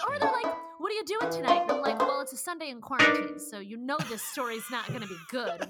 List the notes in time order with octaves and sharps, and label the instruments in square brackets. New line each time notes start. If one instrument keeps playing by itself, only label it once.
[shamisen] A4
E4
E3
F4
D5
A3
C5
[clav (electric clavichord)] D4 D#4 A#4 B4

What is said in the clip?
or man. they're like, "What are you doing tonight?" And I'm like, "Well, it's a Sunday in quarantine, so you know this story's not going to be good.